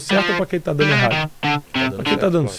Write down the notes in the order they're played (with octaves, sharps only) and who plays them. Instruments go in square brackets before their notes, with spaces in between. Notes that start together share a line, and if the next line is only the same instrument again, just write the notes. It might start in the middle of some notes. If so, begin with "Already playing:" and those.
[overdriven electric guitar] G3
F3
G3
G#3
G3
D#3
D3
C3
D3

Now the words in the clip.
certo ou para quem está dando errado? Tá Para quem está dando claro.